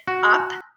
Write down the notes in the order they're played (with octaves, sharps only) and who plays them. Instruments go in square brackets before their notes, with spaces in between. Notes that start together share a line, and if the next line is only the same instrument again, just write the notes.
[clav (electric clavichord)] F#4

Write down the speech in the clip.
up